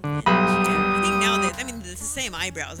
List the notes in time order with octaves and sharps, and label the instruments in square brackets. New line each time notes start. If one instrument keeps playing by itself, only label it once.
[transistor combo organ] D3
[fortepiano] B1 B5 [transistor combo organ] G3 D#6